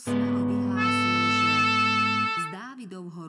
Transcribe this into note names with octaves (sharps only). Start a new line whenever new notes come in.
G#2 G#3 B3
A4